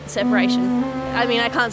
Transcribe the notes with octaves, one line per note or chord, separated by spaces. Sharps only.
B3
C4